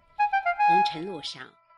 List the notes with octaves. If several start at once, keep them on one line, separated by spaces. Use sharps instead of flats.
G#5
G5
F5
G#5